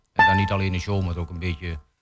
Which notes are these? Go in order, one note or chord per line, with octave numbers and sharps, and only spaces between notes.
A5